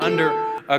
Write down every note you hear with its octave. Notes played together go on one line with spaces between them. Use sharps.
A4